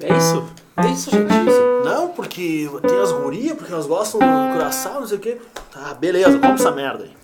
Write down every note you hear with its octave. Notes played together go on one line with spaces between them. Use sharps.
E3
F3
G#3
A3
B3
B3
C4
C#4
C4
B3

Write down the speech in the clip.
É isso, é isso, É gente. isso. Não, porque tem as gurias, porque elas gostam do curaçao, não sei o quê. Tá, beleza, compra essa merda aí.